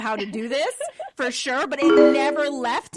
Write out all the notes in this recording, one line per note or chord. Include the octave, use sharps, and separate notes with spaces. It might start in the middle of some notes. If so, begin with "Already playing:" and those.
E4
G#4
D5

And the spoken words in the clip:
how to do this for sure, but it never left